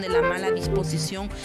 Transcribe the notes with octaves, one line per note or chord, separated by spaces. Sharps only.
A4
A#4
F2 C5
A4
D#3
G4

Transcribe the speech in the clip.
de la mala disposición